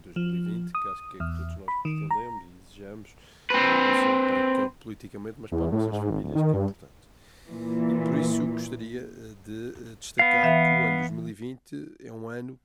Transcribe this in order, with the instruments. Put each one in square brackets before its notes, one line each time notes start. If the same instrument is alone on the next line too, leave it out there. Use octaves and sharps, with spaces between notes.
[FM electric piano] F3
D#6
E2
B5
D#3
A#5
[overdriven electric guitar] C4 B4
[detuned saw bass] E2
A2
G#2
G#1
D1
D#3
G2
[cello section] A#2 E3
[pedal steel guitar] B3 F5
[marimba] E3 E5